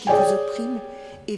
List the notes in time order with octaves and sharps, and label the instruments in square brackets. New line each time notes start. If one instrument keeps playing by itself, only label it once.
[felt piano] G#4 C#5 D5 G5 G#5